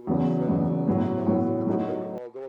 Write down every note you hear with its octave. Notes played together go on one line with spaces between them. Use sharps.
E2 C#3 F#3 B3
E2 C#3 F#3 B3
A2 F#3 B3
A2 F#3 B3
F#3 A3 D#4 F#4